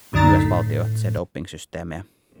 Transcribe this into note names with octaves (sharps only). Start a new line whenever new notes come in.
C#2 F#2 D3 D#4 A#5 A6
A2